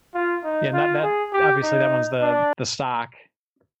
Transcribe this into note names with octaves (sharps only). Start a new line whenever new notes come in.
F4
D#4
F4
G#4
G4
D#4
D4